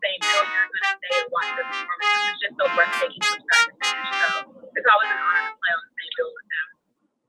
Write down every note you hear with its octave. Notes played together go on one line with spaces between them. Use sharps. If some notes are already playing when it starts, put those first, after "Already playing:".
B3 D#4 F#4 G#4
G4
G#4
C4 F4 G#4
G4
G#4
A3 C4 F4
G4
G#4
A#4
C4 F4 G#4
G4
C4 D#4 G4 G#4
A4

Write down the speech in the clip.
same bill, you're going to stay and watch their performances. It's just so breathtaking from start to finish. So it's always an honor to play on the same bill with them.